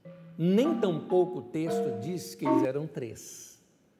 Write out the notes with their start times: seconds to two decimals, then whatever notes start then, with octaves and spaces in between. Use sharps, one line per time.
0.05 E3
0.64 G3 A#3 C4 D6
1.10 G#5
1.67 G3 A#4 F5
2.45 C#4 D#4 E4 F#4 D#5